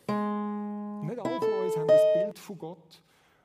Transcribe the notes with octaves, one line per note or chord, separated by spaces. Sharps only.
G#3
E4
A4
D#5